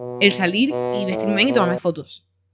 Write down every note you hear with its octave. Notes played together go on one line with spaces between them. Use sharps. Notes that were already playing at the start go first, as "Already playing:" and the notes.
Already playing: B2
B2
A2
B2